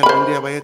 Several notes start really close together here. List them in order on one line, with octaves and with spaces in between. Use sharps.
B5 A#4 C5